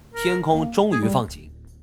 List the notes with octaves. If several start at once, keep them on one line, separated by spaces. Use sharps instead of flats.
A#4
A#3
G#3 G#4
G3